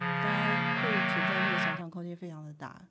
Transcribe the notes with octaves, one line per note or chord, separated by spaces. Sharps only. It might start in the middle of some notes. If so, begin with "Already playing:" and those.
Already playing: C#3 F3
A#3
C3 D#3 F#3
A3